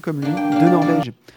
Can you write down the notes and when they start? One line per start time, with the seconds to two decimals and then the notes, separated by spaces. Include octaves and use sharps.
0.22 D3 A#3 D4
0.37 G5
0.52 C3 A#3 D4 F5
0.66 D5
0.82 F3 A#3 D4 D5